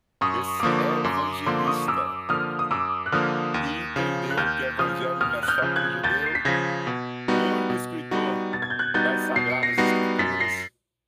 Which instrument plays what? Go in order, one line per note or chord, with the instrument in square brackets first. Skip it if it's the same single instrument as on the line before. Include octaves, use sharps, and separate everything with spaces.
[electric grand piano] F#2 [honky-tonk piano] C#6 D#6
[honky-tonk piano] D6
[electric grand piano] D3 F3 A#3 [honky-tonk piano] C#6 D#6
[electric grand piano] F#2 [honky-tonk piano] C6 D6
[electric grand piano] D3 F3 A#3 [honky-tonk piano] C6 D6
[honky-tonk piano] C#6 D#6
[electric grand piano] F#2 [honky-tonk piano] D6 E6
[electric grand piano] D3 F3 A#3 [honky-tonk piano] D#6 F6
[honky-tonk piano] D#6
[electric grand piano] F#2 [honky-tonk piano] D6 E6
[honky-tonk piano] F#6
[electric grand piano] D3 F3 A#3 [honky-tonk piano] D#6 F6
[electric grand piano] D#2
C#3 F3
[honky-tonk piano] F#6
[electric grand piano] D#2 [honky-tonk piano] F6 G6
[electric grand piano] C#3 F3 [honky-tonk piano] D#6 F6
[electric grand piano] D#2 [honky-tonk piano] D#6 F6
[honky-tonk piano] F#6
F6 G6
[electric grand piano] C#3 F3
[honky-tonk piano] F#6 G#6
[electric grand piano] D#2 [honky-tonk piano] G6 A6
[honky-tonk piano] C7
B6
[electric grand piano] C#3 F3 [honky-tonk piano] G#6 A#6
[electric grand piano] B2
G3 B3 D#4 F#4
B2
G3 B3 D#4 F#4
[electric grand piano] B2 [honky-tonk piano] A6
[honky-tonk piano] G#6
G6
F#6 G#6
[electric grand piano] G3 B3 D#4 F#4 [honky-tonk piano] G6 A6
[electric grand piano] B2 [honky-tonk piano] C7
[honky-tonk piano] C#7
A#6 C7
[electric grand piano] G3 B3 D#4 F#4 [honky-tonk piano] A#6 C7
[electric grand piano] F#2 [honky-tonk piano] A6 B6
[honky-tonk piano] A#6 C7